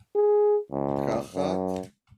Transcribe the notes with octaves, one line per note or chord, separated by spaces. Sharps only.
G#4
C#2
F#2